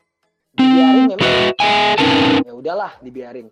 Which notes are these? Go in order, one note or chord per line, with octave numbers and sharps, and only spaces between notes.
C4
F#3 A3 F#4 B4 D#5 E5
G#4 D#5 E5 G#5
C4 C#4 D#4 A#4 B4 A5